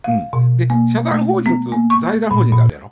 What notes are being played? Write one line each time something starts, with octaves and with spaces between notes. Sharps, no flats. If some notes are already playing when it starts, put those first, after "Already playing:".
F5
B2
A#3
A3
B3
A#3
C#6
A#2
A#2